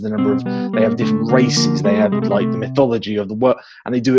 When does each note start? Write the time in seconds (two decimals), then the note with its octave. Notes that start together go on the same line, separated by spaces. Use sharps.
0.18 B2 C4
0.46 G3 B3
0.74 B2 A#3
1.01 D3 A3
1.29 D3 A#3
1.56 F3 A#3
1.84 G3 A3
2.12 C3 G#3
2.22 A3
2.31 G#3
2.40 C3 A3